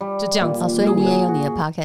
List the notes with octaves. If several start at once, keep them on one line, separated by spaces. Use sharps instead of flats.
G3
A#2
G#4
F#4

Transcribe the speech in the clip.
就这样子。哦，所以你也有你的 Podcast？